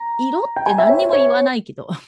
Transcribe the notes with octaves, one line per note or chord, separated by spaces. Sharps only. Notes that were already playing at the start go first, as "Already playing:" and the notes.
Already playing: A#5
G5
G#5
E5
C#5
C#5
C#5